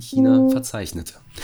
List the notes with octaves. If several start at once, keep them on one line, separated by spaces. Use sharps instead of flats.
C4